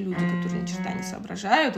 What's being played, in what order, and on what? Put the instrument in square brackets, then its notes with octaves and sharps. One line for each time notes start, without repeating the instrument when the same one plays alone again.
[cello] F3
F#3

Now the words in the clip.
люди, которые ни черта не соображают,